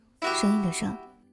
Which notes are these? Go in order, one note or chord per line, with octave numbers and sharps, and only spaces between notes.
E4 F#4 G4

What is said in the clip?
声音的声，